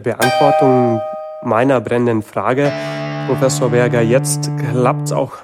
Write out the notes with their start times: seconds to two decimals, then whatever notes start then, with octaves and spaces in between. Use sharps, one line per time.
0.22 D#5 G5
2.66 D3 E5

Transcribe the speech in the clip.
Beantwortung meiner brennenden Frage. Professor Berger, jetzt klappt es auch